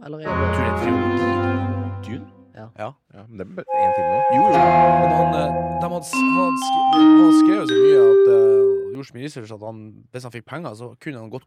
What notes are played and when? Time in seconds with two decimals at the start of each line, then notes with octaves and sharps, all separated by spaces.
0.25 F2 F#3 G#3
0.79 G2 B3 C4 F4
3.68 C5 G#5
4.54 E2 F3 F4
6.13 C4
6.62 G5
6.93 D#4
7.69 G4